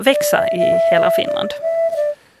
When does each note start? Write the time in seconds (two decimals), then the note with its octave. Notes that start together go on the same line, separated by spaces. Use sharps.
0.13 D5
0.36 E5
0.59 E5
1.27 D5
1.62 E5
1.92 E5
1.96 D5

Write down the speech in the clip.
växa i hela Finland?